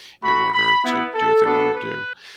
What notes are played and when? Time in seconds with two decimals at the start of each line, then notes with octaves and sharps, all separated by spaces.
0.22 A3 F#4 B5
0.53 B5
0.84 B3 E4
1.14 A4
1.44 B3 D4 F#4 A4
1.75 B4